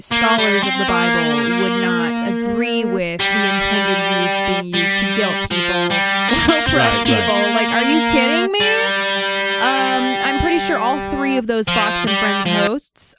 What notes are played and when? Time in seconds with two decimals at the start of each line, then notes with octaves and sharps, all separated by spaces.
0.11 A#3
0.38 G3
0.64 C4
0.89 A#3
3.20 G3
4.75 G3
5.51 F3
5.90 G3
6.28 A#3
6.48 A#3
6.67 C4
6.86 A#3
7.06 A#3
8.60 G3
11.68 F3
12.07 G3
12.46 F3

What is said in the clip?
scholars of the Bible would not agree with the intended use being used to guilt people or oppress Right, right. people. Like, are you kidding me? Um, I'm pretty sure all three of those Fox and Friends hosts